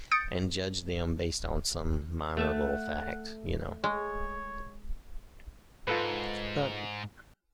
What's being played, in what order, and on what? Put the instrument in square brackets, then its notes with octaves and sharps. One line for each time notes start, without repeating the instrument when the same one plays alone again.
[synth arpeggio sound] D#6 G6 A6 C#7 D7
[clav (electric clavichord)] A3 E5 A5 [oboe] F#5
[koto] G#3 [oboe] C#5
[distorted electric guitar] G#2 [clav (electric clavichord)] F4 A4 B4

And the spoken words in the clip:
and judge them based on some minor little fact, you know. But